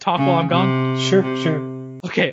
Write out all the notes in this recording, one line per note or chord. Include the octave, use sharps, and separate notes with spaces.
C#3
C3
C3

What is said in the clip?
to talk while I'm gone? sure, sure. Okay,